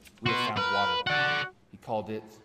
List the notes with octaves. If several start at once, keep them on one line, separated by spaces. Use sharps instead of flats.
F#4 B4 C6
A#4 B4
F#4 D5 F#5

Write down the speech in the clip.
We have found water. He called it